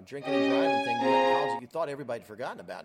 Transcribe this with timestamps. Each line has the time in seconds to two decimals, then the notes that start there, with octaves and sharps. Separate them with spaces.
0.23 C#4 G4 D#5
0.62 G#5
1.00 C4 F4 G#4 A#5